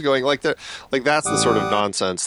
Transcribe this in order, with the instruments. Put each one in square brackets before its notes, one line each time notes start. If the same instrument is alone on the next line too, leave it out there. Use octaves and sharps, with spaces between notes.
[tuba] A1 [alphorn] G3 [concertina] F#5 D6 D#6